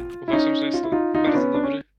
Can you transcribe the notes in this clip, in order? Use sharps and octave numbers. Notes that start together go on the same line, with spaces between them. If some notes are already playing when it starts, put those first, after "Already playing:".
Already playing: F4
E4
C#4 D#4
F4
E4
D#4 F4
D#4 F4
D4
B3 C#4
D4
C#4